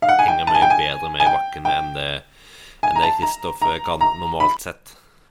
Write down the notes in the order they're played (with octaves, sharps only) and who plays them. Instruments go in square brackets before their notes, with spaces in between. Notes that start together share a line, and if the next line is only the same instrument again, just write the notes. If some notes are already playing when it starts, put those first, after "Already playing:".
[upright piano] F5
F#5
G#5
G5
A5
G#5
G5
G#5
G#5
G5
G5
G#5
A#5
A5
A#5
A#5
A#5
B5